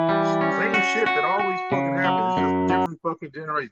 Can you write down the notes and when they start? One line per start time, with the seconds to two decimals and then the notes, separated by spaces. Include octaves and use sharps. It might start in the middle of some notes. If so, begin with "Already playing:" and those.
Already playing: E3
0.09 G3
0.41 C#4
0.74 F#4
1.06 F#4
1.39 F#4
1.72 C#3
2.04 F#3
2.37 F#2
2.70 F#3